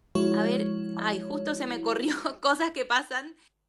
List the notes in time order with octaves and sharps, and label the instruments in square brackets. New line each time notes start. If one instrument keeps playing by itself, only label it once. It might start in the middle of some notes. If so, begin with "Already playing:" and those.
[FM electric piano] F3 G#3 E4 F#4 C#5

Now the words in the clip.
a ver, ay, justo se me corrió cosas que pasan.